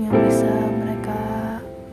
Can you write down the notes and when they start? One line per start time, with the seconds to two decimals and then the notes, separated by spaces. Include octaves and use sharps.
0.10 A#2 G3 C4 E4 A4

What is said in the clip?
yang bisa mereka